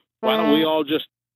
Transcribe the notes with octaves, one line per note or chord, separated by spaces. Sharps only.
A3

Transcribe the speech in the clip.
why don't we all just